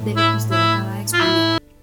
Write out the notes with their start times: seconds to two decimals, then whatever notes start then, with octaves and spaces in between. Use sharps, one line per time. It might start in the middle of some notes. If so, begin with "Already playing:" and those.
Already playing: A2
0.16 E4
0.51 E4
1.13 F4
1.20 A2 E4